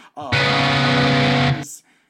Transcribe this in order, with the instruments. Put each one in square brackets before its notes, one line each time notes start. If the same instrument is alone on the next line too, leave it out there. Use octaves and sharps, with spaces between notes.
[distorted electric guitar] C#3 B3